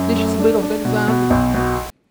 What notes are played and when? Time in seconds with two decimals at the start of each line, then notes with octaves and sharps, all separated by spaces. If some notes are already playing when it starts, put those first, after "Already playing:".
Already playing: F#2
0.16 A3
0.40 D4
0.62 D4
0.85 B2
1.08 B2
1.30 B1
1.54 B2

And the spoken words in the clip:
Deixa esse banheiro organizado.